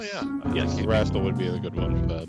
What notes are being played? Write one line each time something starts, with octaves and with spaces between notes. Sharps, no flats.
C#4
D1 F2 C#3 B3
A#1 F#2 D3 C4
G#2 C3 A#3
F1 B1 B2 E3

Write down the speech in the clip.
Oh yeah. I Yes. think Yeah, it'd be Erastil would be a good one for that.